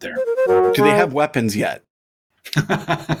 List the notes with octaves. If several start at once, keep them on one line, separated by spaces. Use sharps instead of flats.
C5
A#4
C5
F#3 A#4
A#4
G#3 G#4